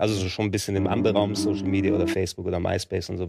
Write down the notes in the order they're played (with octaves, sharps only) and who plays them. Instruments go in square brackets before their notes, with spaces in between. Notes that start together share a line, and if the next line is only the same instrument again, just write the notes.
[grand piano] F#2 [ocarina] D4
[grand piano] G2
[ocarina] D4
D#4
[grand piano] G2 [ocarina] D#4
[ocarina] C#4
D4
D#4
E4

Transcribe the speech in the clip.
Also so schon ein bisschen im Amberaum Social Media oder Facebook oder MySpace und so